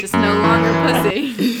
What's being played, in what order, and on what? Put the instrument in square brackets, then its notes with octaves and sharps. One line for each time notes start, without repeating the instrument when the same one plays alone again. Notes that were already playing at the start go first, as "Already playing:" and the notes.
[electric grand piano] F#2
E3
E3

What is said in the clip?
Just no longer pussy.